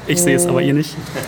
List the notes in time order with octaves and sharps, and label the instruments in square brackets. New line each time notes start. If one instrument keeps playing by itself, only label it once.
[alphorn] F3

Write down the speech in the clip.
ich sehe es, aber ihr nicht.